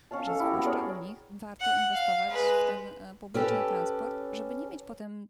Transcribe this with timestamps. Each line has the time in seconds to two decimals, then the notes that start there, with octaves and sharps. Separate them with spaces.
0.11 C#4 C#5 F5 A5
0.27 A4 F5
0.40 E4 G4 A#4
0.51 B3 F#4
0.66 G#4 A#4 C#5 D5
1.61 F#5
1.94 F5
2.30 G#3 B4
3.34 C#4 G4 A4 B4